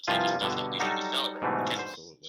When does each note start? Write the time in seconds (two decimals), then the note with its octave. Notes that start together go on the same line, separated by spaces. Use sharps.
0.07 C2 G2 F3 G3 F4 G#5
0.41 G2 B2 D3
0.80 F#3 G3 D#4 F#4 A4
1.42 G#2 B2 D3 E3 G3 A3
1.79 C5